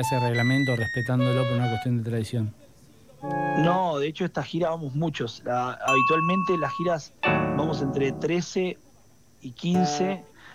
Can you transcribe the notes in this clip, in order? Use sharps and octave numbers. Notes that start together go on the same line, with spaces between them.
A5
B6
A#6
C#5
F#5
D3 F3 C#5 G#5
C#6 E7
D#2 A2 F#3 F#4 D5 A5
D3